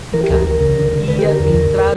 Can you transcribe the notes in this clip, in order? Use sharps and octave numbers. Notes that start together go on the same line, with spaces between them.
E3 A#4
G4
D2 A#4
D2
C#3
D3
D3
D3 B4
G4
D3 A#4
E2
E2